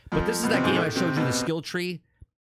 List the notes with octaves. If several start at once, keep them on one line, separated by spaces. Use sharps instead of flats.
F2 F3
B2 B3
C3 C4
G#2 G#3
A2 A3
C3 C4
B2 B3